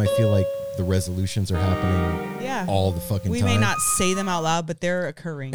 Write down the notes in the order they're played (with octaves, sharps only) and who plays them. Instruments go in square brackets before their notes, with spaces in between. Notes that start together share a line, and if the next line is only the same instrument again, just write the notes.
[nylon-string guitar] C#5
[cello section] F2 D3 G3 [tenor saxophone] D#4 [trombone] G4 [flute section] A#4 F#5
[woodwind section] F3
D#6
A3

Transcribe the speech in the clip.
I feel like the resolutions are happening Yeah, all the fucking we time. may not say them out loud, but they're occurring.